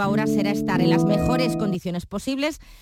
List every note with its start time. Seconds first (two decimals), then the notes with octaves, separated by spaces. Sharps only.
0.04 D3 A3
0.74 E3 B3
1.09 D#5